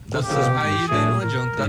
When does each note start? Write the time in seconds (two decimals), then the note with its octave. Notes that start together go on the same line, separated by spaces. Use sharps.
0.23 C#3 F3 A#3 G4
0.88 E3 A3 D4 G#4
1.20 A#4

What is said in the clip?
Da Coçando, trans- Aí daí não mexendo, adianta.